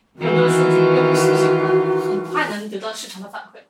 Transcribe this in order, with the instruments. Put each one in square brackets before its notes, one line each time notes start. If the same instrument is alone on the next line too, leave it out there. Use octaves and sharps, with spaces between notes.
[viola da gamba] D#3 E3 F4 [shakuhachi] F#4